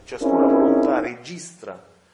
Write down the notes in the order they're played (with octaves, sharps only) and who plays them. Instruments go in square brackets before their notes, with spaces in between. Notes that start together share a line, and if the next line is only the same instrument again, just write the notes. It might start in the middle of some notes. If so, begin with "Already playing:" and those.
[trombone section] C4 C#4 D#4 E4 G#4 A#4